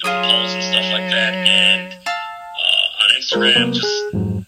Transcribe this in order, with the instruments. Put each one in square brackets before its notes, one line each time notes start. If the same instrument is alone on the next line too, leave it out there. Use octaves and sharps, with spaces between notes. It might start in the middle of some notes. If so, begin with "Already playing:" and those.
[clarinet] F#3 [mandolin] F4 G#4 D#6
[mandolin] F5 A5 E6
[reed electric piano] G#3 F4 A#4 C5
C3 F#3 A#3 B3
G#4 F#6
F2 G#2 F#3